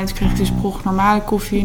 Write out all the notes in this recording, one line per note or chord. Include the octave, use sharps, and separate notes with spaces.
B1